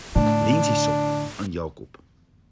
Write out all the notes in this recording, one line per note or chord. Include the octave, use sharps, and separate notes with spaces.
A2 D3 D4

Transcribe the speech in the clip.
lensiesop aan Jakob.